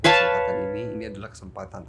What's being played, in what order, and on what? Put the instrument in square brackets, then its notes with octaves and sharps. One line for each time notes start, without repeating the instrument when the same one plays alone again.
[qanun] B4 C#5 F5 A5